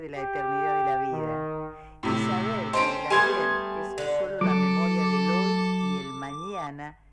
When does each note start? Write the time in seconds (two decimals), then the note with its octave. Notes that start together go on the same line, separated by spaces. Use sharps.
0.16 G4
1.12 D#3
2.03 A2 C3
2.73 C#4 C5 G5 A5 D7
3.10 G3 A3 B3 G#5 C6 G#6
3.98 D3
4.41 F#3 A4 D6